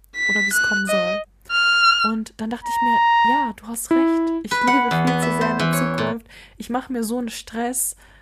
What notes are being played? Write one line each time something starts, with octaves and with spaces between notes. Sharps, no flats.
B6
F#6
D#5
F6
A#5
E4
B4
F#5
E2
B3
E5
C5
E3
C#5
A#2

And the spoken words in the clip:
oder wie es kommen soll. Und dann dachte ich mir, ja, du hast recht, ich lebe viel zu sehr in der Zukunft, ich mache mir so einen Stress,